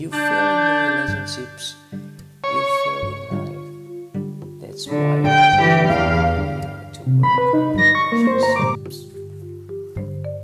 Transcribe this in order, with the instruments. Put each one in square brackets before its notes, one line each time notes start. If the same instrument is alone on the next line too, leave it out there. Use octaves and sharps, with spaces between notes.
[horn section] D4 [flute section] G6
[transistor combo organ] C#5
[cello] D3
G5
E3 G4
E2 F5
[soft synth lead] C3
B5
B4
D#4
A#6
C#6
A#3
C5
A#5
D6